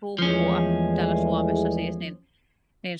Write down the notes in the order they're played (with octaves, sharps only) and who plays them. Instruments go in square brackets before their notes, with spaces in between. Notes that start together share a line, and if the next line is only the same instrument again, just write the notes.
[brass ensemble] E2 G#3 A3 [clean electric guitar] F3 C#4